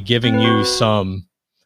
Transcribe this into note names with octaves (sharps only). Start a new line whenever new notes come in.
C4
B4
F#4